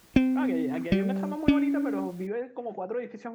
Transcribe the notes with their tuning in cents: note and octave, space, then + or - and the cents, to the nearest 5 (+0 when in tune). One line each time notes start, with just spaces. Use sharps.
C4 -20
G3 -20
C#4 +25